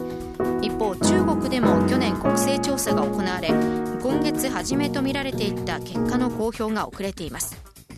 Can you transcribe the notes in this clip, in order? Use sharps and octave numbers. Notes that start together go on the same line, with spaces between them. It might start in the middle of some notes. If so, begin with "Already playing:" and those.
Already playing: E3 B3 F#4
E3 B3 F#4
F#2 E3 G#3 B3 D#4
F#2 E3 G#3 B3 D#4
A#2 G#3 C#4 G#4
A#2 G#3 C#4 G#4
D#3 A#3 D#4 F#4
D#3 A#3 D#4 F#4
B2 F#3 A#3
B2 F#3 A#3
B2 A#3 D#4 G#4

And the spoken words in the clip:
一方中国でも去年国勢調査が行われ今月初めとみられていった結果の公表が遅れています。